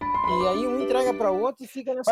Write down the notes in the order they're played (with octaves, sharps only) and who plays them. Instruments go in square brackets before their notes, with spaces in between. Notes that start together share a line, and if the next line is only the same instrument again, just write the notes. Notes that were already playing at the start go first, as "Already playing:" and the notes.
[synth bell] D4 [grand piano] B5
[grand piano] C6
B5
[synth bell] G4 B4 E5 [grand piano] C6
[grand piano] D6
[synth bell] D4
G4 B4 E5
D4